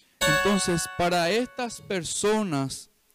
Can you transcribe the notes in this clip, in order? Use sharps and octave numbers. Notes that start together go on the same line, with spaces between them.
C#5 F#5 A5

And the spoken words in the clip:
Entonces, para estas personas